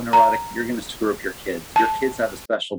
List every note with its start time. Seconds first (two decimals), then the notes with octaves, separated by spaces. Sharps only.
0.13 A#5
1.76 A5